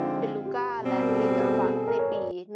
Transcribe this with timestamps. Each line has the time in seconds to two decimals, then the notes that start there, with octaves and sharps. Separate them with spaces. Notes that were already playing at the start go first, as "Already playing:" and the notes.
Already playing: D3 F3 G#3 C4 D#4 F4
0.45 G4
0.81 B2 G3 C4
1.01 A#4
1.08 A4
1.16 G#4
1.28 G4
1.40 G#4
1.52 A4
1.64 G#4
1.75 A4
1.88 A#4
1.99 C#5
2.11 D5